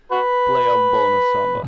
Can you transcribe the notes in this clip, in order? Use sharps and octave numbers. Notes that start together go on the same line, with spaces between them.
F#4 B4